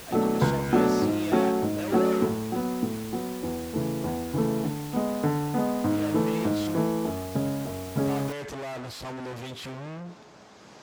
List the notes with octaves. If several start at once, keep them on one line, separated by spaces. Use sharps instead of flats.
B2 F#3 A3 D4
C#2
B2 F#3 A3 D4
G#2
F#3 A3 C#4 F#4
G#2
F#3 A3 C#4 F#4
A2
F#3 B3
A2
F#3 B3
E2
C#3 E3 A3
E2
C#3 E3 A3
D3
G#3 B3
D3
G#3 B3
G#2
E3 A3
G#2
E3 A3
F#2
C#3 G#3 C#4 G#4
F#2
C#3 G#3 C#4 G#4